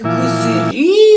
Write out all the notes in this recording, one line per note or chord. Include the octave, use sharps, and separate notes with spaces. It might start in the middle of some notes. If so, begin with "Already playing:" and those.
A#2 E3 F3 E4